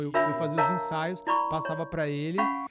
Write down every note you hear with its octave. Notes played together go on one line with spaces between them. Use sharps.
D4 F4 A#4 C#5 E5 B5
A#4 C#5 D#5 F5 A5 A#5
E4 D5 B5 C#6
C#5
C#4 F5 F#5 B5 C#6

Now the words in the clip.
Eu, Entendi. eu fazia os ensaios, passava pra ele